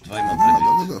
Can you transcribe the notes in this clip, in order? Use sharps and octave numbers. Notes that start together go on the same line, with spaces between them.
G#5
A5
A#5